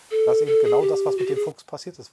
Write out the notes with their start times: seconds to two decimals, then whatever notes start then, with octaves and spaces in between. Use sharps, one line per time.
0.11 A4
0.46 A4
0.65 G#4
0.82 G4
1.17 F#4
1.26 G4
1.35 G#4